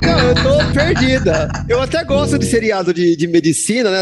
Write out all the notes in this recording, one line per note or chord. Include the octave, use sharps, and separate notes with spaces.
F#1 E2 G2 E3
C2 F#2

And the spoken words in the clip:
Não, eu tô perdida. Eu até gosto de seriado de, de medicina, né?